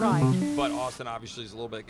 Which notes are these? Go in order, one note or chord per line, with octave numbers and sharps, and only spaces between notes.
A#3
D3
C3
F#3
D4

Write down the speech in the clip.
Right. But Austin obviously is a little bit.